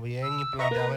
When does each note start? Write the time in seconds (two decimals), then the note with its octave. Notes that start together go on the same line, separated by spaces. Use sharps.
0.22 E6
0.59 B4 D#5 E5 F#5 A#5 C#6
0.71 A#3 B4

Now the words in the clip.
bien planteaba